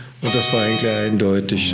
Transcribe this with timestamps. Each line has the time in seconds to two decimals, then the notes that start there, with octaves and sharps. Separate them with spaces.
0.23 F#4 D#5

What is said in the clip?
Und das war eigentlich eindeutig.